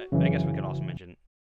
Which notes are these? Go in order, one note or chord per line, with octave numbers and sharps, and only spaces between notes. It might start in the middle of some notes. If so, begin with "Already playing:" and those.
Already playing: F#4
F#2 C#3 E3